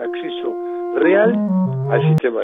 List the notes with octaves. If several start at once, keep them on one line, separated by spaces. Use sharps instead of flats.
F4
D#4
F4
F#3
G#3
F#3
C3
C#3
D#3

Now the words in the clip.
acceso real al sistema